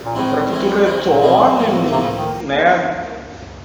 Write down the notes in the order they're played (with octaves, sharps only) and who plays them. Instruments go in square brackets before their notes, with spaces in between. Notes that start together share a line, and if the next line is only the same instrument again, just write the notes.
[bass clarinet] A#2
[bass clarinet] A2 [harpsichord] D#3 G#3 C4 E4
[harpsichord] D#3 G#3 C4 E4
D#3 G#3 C4 E4
[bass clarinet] A#2
[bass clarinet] B2 [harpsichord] D#3 G#3 C4 E4
[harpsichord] A2 F3 A#3
[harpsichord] A2 F3 A#3 [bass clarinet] C3
[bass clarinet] C#3
D#3